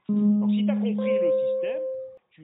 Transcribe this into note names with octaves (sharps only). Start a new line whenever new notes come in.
G#3
C5